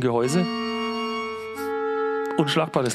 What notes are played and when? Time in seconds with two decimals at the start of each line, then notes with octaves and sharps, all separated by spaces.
0.20 A3 A#3 A#5 C#6
1.56 C#4 A4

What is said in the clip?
Gehäuse. Unschlagbar das